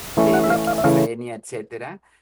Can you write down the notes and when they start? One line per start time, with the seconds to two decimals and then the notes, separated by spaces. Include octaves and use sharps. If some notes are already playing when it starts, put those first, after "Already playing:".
0.17 E3 A3 C#4
0.34 F#5
0.44 E5
0.50 F5
0.67 F5
0.78 E5
0.84 C#3 E3 A3 F5